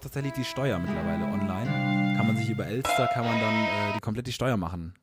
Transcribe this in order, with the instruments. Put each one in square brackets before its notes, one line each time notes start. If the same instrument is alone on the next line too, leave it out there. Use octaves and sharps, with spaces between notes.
[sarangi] E4
[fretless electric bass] C#3
[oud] G#3 G4 G#4
[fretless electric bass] C3 D#3 F#3 [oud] G3 C4 D4 [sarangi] F5
[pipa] E5 F5
[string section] D#4 E4